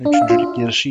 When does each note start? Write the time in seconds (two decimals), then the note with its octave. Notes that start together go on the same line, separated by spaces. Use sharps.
0.05 D4
0.14 F5
0.22 E5
0.30 F4